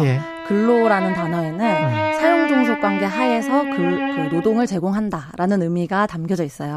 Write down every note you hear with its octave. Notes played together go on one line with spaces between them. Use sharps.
E4
D#4
D#4
D4
D4
D#4
C#4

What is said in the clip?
예. 근로라는 단어에는 음. 사용 종속 관계 하에서 글, 그 노동을 제공한다라는 의미가 담겨져 있어요.